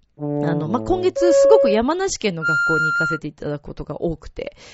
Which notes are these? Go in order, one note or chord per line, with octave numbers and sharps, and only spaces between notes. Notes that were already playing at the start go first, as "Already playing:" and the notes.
D3
A2
C#5
F6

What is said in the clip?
あの、まあ、今月すごく山梨県の学校に行かせていただくことが多くて、